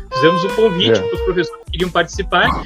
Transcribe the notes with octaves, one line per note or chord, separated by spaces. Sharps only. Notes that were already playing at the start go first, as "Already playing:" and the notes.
C5
B4
A#4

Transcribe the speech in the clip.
Fizemos o convite é. para os professores que queriam participar